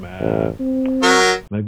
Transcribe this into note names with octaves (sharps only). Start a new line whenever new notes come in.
A1
C4
F#3 F#4 A#4